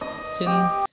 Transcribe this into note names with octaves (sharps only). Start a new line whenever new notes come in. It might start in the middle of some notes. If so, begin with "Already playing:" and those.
D#5
G4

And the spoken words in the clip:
先